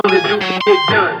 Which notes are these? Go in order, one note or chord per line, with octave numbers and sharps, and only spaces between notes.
G#5
F#3
C6